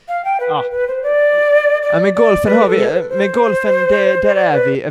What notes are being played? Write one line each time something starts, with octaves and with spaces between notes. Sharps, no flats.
F5
G5
B4
B4
B4
C5
D5
D5
D5
B4
A4
B4
C5
D5
B4